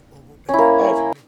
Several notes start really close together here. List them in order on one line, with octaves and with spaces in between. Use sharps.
C#4 E4 A#3